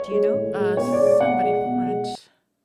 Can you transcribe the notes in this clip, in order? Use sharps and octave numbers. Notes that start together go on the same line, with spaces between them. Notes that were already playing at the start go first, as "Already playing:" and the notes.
Already playing: C#5
G#3
A2
G#3
B2 C#5
D5
G#3
D5
B2 F#5
G#3
B2
G#3